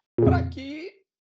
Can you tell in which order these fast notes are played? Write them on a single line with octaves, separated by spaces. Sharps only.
A#2 C#3 F2